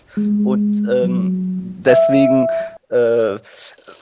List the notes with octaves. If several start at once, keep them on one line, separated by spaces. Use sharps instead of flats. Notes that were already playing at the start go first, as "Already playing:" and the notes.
G#3
F#3
E5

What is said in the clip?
Ja. Und ähm, deswegen äh,